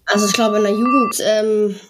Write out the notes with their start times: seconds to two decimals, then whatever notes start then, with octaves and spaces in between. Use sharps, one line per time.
0.12 D6
0.86 D6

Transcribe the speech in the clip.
Also ich glaube, in der Jugend ähm,